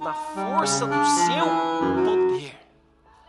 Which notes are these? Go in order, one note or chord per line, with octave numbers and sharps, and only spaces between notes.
D#4
G3
C#3
D4
F3
E3
F#2
F#3